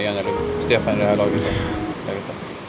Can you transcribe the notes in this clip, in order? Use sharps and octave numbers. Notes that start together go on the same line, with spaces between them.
A#4
E1 G#4
D#2
G#3
C#3
E3
B3
E3
G#2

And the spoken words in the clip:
igen eller Stefan i det här laget? Jag vet inte.